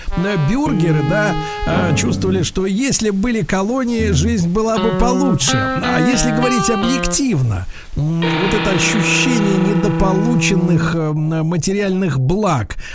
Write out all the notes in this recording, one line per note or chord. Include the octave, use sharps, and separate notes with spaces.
G3
D#3 G#4
A1 G2 D3 A3 C4
E2
F#3
C4
B3
D#3
G4
F3
E3 A#4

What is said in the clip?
э, бюргеры, да, э, чувствовали, что если были колонии, жизнь была бы получше. А если говорить объективно, вот это ощущение недополученных э, материальных благ,